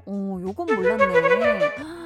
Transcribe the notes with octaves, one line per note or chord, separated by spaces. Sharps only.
A4
B4
C#5
B4
C#5
B4
E5
D5
D5